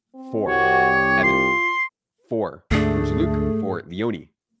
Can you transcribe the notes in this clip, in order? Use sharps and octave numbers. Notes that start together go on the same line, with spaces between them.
C4
C2 F#4 G4 C#5
F4 C6
D2 G#2 A3 D4 G#4